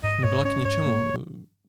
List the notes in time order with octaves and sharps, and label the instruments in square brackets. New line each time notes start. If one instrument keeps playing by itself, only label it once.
[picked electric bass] G#2 [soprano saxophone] D#5
[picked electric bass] G#2 [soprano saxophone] C#5
[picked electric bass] C#4 [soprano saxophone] C#5
[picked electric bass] G#2 [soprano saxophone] C#5
[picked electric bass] A#3